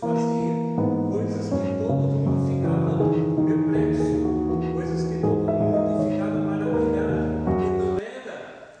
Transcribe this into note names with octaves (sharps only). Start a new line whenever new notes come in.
E3 A#3
E3
G#2 B3
G#2
F#2 C#4
C#3
F#2
E3
D#3 G#4
D#3
D#2 G#4
G#4
D#2
F#4
E3 F#4
E3
G#2 G#4
E5
G#2
D#5
D#3 C#5
D#3
B4
D#2 A#4
D#2
F#2 F#4